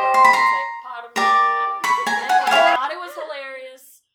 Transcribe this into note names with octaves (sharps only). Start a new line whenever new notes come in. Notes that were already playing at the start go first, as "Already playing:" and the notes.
Already playing: G4 C5 D#5
C6
B5
A#5 C6
G4 A#4 D5
B5 C#6
G#5 A#5
F#5 G#5
G#5
E4 A4 C#5 F5 G5